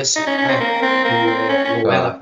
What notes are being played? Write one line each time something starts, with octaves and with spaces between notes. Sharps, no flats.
D#4
C#4
C#4
C4
A#3
C4
A#3
C4
C#4
C#4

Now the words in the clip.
assim. Né? Não é, não é tá.